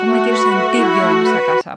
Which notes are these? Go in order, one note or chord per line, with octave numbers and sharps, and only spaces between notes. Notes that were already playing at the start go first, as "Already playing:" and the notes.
Already playing: F#4
A3
B4
A3
E4
A3
B4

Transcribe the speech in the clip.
¿Cómo me quiero sentir yo en esa casa?